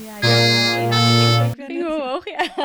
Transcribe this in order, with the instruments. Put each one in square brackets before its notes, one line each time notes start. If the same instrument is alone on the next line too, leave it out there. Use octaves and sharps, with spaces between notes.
[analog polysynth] A#2 A#3 [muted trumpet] G#4
[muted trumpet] A4